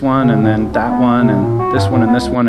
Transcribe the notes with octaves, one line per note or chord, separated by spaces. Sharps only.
C#3
A2
D2
D4
B3
C3
A#2
F#4
G2
A2
B3
C#2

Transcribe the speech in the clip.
one, and then that one, and this one, and this one.